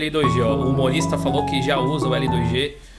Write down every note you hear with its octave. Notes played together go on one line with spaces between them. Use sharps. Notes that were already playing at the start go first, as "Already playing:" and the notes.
E2 C#6
C#3
C#6
E3
F#2 B5
C#3 F#5
G#5
E3
D#3 B5
D#3 C#6
E2 A5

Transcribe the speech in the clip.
L2G. Ó. O humorista falou que já usa o L2G